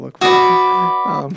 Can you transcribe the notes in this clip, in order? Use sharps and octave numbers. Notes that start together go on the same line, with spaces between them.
F#4 B4 D5 D#6